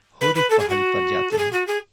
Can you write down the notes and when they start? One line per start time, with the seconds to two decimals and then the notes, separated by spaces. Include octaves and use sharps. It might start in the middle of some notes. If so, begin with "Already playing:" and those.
0.21 B4
0.35 B4
0.50 A4
0.59 G#4
0.69 F#4
1.31 A4
1.38 G#4
1.53 F#4
1.67 G#4